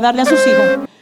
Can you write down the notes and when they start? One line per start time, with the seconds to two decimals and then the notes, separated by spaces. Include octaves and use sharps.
0.16 A#3
0.25 G#3 C4 D5
0.30 C5
0.51 A#3 C#4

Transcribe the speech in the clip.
darle a sus hijos?